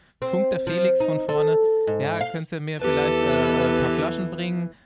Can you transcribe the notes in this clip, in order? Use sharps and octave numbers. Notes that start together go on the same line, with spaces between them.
C4
F3
D#4
A4
G#2
F5
E2 E3 B3 G4 A4 B4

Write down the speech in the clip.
funkt der Felix von vorne, ja, könnt ihr mir vielleicht äh, äh, paar Flaschen bringen?